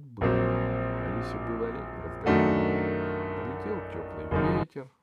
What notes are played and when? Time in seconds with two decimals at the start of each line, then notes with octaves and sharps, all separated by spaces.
0.21 A#1 A#2 F#3 C4
2.26 F#2 D#3 A3 D4 F#4
4.31 F#1 F#2 D#3